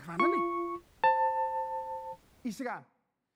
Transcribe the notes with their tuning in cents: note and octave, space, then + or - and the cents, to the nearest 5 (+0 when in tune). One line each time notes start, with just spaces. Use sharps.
F4 -25 C#6 -5
C5 +0 A5 +20